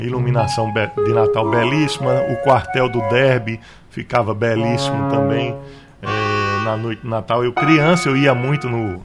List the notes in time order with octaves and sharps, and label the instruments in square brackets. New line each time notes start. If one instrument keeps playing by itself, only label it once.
[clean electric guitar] C2
G#5
G#4
[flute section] C#4 E4 A#5 D6
G#4
C#5 F5
F#6
F#5
C#5 F5 B5
[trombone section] C#3
[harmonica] F#4 G4
[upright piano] F4 F#5 D#6